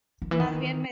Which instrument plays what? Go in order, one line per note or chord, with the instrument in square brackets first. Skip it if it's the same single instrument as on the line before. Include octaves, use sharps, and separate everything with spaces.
[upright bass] D#3
E3
D#3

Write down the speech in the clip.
más bien me